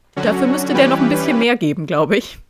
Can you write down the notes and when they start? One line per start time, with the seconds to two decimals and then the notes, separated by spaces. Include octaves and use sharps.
0.16 D3 F#3 C#4 F#4
0.74 E3 G3 C#4 G4 B4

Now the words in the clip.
Dafür müsste der noch ein bisschen mehr geben, glaube ich.